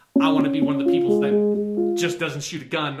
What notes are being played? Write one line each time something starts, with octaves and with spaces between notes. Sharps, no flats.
C#4
C#4
C#4
F4
G#3
G#3
G#3
F4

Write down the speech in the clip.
I want to be one of the peoples that just doesn't shoot a gun.